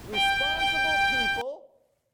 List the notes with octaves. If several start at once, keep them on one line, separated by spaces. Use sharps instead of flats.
G5
G5